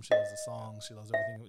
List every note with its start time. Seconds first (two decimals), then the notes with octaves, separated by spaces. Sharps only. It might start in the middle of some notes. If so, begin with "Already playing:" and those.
0.12 D#5
1.14 E5